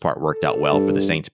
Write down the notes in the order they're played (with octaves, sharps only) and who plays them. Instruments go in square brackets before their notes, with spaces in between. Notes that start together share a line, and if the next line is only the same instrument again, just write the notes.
[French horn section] A4
[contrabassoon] G2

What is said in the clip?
part worked out well for the Saints